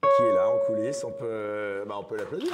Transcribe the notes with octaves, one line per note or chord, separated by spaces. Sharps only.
C#5